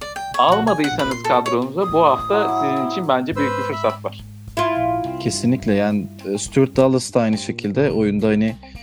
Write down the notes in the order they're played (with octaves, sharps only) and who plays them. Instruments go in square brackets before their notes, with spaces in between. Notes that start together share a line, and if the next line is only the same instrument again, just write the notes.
[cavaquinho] D5
G5
C#5
F#4
G#5
F#5
B4
C6
A4
C#5
[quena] D#6
[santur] F#3 [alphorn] E4
[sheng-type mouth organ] B4 C5 E6
E5 B5
[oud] E4 F4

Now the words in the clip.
almadıysanız kadronuza bu hafta sizin için bence büyük bir fırsat var. Kesinlikle yani e, Stuart Dallas da aynı şekilde oyunda hani